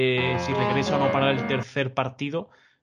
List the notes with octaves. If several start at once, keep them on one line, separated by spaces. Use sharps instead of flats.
F2 F3
F2
F2 G#3
F2
G#2 F#3
G#1
G#2
A#3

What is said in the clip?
si regresa o no para el tercer partido,